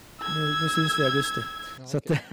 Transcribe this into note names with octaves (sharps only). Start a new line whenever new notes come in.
E6 G#6